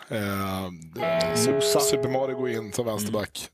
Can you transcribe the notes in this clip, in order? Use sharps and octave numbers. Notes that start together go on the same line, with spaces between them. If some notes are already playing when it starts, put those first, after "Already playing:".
G#4 E5